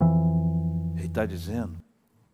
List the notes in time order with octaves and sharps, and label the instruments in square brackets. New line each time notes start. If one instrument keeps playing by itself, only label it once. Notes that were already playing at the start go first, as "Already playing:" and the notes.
[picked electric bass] F2 E3